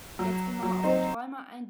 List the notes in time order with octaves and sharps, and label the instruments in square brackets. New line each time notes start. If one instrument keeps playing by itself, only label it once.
[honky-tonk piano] F#3
F#3
C4 D#4